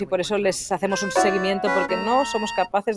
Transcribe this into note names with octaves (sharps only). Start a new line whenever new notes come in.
C5
E4 F#4 C#5 D5
C#4 B4
A3 A#5